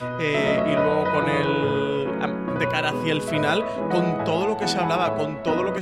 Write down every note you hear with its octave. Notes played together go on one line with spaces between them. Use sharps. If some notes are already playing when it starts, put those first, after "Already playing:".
Already playing: B2 B4 D#5
F#3 A3 C#4 E5
D#5
C#5 E5
F#2 B4 D#5
B4 D#5
C#3 E3
C#5
B4
A2
B4
F#3 A3 C#4
B2 C#5
B4
C#5
G#3 B3
E5
A2 B4 D#5
C#5 E5
E3 G#3 B3
D#5 F#5
A2 E5 G#5
F#5 A5
E3 G#3 B3 F#5 A5
G#5 B5
A2 C#5 E5
F#3 B3 B4 D#5